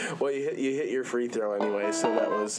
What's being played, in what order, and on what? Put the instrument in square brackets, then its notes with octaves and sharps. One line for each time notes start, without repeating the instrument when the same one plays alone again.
[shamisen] D4 B4
[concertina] E4
[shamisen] E3 A3 A#5
D#4
[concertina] C5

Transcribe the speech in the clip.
Well, you hit you hit your free throw anyway, so that was.